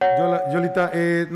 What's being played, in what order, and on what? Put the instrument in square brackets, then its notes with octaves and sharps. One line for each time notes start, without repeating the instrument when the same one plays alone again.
[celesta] C#5 F#5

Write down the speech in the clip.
Yola, Yolita, eh,